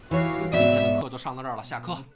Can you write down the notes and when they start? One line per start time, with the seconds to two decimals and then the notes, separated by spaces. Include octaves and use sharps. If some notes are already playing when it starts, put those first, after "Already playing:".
0.11 E3 F#4 G4 C#5 F5
0.53 G#2 F#3 B3 C4 D5 E5